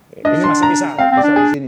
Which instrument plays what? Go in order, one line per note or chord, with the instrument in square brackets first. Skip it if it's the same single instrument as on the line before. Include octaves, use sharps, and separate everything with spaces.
[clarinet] D4 [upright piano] D#5
[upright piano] C6
A#5
[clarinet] C4 [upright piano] F5
[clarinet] C4
[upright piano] D5
[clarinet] D4
[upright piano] G#4